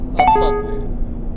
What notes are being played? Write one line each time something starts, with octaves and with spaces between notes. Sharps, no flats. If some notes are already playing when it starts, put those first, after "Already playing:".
F#5
A5
G#4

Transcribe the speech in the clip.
あったんで。